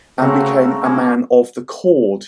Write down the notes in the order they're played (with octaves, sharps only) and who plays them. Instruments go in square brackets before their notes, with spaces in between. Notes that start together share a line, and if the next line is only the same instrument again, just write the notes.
[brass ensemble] C#3 [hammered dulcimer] A3 C4 F#4 A#4
[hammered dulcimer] C#3 F3 A#3 C#4